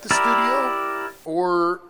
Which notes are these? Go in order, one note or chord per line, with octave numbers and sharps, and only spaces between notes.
E4 G4 A#4 D5